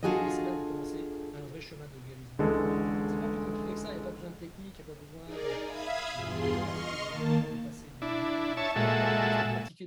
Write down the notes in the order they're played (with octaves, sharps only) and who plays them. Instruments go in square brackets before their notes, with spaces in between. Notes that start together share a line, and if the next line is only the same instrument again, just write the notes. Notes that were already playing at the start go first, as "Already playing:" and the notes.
[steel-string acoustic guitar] D4 F4 F#4 G#4 A4 D#5
[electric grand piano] C#2 D3 E3 G#3 A4
[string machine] D#4 G#4 A#4 D5
E5 F5 B5 D#6 G#6
E2 G2 F4 G#4 C6
D#5 C6 C#6 F6
D#3 A#3 A5
[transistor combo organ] D4 E4
C#5 E5 A5
A#2 G#3 F#4 A4 E5